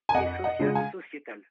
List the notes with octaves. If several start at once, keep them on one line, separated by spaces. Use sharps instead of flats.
G#5
F2 D#5 F#5
D#5 F#5
C#3 F3 G#3
F5 G#5